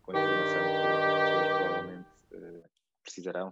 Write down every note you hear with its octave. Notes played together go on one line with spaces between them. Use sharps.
G2 D#3 G4